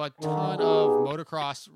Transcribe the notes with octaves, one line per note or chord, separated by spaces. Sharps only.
D3 D#3
B3 D#4 G4 G#4